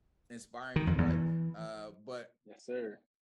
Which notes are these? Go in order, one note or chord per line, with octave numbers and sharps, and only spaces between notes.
D#3
F2
E2
E3